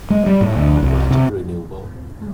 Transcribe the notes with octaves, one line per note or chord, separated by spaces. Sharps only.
G#3
G3
A2
D2
C2
C3